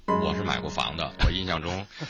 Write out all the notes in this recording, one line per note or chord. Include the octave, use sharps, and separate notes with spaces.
F#2 G#3 B5 C6